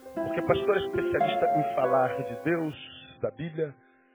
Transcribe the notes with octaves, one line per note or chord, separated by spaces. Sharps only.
E4
G4
F4
A4 C#5 F5
B4 C#5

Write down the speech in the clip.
porque pastor é especialista em falar de Deus, da Bíblia,